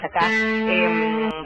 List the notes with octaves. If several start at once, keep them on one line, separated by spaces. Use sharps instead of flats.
A3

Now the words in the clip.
acá en